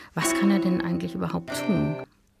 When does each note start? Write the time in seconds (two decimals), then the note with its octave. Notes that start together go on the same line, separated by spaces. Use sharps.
0.21 C4 E4 F#4 C#5 C#6
1.48 C3 D4 G5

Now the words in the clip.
Was kann er denn eigentlich überhaupt tun?